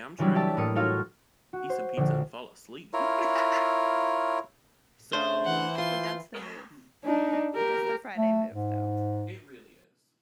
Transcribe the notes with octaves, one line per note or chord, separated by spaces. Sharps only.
C#3 E3 F#3 G3 D4
G4 D5 E5 A5
A2 A#3 D#6 C#7
D#4 F4 F#4 A4 C#5 F5
F#4
C5
A#1 D3
E4 F4 A#4 C#5
A3 D4 C5 E5
E3 F#5
F4 C6
D4 D#4
G4 A#4
A3
G#2